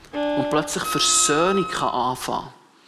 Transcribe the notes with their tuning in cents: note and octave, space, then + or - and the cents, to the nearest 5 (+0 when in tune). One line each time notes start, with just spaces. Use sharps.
D4 +0 G#5 -30
F4 +5 D#6 +45